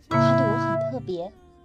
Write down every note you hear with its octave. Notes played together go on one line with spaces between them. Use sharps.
A2 C#3 A#3 E4 E5